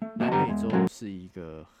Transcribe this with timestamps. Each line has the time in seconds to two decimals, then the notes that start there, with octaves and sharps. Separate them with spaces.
0.02 A3
0.20 A3 A#3 F#4 D#5 F5 A5
0.32 G2 D3 B3 G4 A#5
0.48 E2 G#3
0.73 F#3 G#3 C#4 F4 F#4 A#4